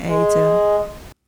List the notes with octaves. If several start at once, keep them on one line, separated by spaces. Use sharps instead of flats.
G#3